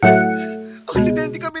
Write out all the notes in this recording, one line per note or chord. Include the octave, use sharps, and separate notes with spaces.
A2 F#3 A3 F#5
C#2 B2 G#3